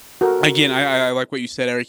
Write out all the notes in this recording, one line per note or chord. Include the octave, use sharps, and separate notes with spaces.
F#4 A4 A#4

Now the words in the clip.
again, I, I like what you said, Eric.